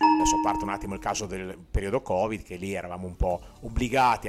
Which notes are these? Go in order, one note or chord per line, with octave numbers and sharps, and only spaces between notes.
D#4 A#5